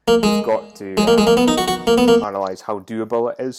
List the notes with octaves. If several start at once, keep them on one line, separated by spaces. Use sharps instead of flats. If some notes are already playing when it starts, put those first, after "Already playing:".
A#3
G#3
G#3
A#3
G#3
A#3
B3
D#4
F#4
F#4
A#3
B3
A#3